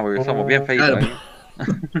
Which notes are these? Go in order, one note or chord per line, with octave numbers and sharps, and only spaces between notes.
C3
C#3
C#3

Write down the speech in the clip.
porque somos bien feitos. Claro.